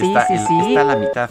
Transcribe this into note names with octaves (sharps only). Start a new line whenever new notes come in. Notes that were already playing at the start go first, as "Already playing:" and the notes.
A5
F#5
F#5
A5
G#4
A5
C#5